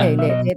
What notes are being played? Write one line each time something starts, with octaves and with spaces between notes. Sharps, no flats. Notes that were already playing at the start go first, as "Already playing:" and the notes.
Already playing: B2 F#3 B3
E5
D#5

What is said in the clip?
hindi,